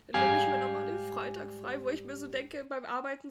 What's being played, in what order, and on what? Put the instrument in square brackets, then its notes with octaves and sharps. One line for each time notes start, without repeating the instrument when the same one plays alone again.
[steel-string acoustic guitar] G#2 G3 G5 [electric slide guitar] G4 F5 G#5